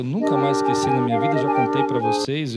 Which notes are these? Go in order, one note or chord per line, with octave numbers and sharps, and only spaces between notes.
D4 G4 A#4 D#5
G5
F5
G#5
G5
G#5
D4 G4 A#4 F5
F5
D#5
G#5
G5
G#5
D4 G#4 C5 G#5